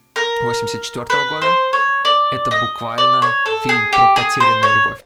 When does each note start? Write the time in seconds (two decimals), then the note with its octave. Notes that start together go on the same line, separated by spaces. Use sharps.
0.16 A#4
1.10 B4
1.42 C5
1.73 C#5
2.05 D5
2.51 D#5
2.98 D5
3.22 C#5
3.46 A4
3.69 G#4
3.93 G4
4.16 G#4
4.40 C5
4.63 C#5